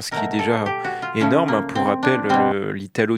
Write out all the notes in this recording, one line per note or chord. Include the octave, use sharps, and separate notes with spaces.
B2 F#3 A3 A#4
A4
G4
F#4
F4
C#3 F3 A3 C#4
A#3
C4
D4
B2 G3 C4